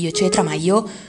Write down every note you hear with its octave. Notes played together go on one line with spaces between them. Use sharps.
G#4
A4
G4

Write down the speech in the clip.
io, eccetera, ma io